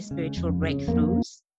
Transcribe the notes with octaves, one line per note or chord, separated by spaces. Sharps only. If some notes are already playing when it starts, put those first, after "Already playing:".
Already playing: G#3
C#3
F2
C#3
F2 A#3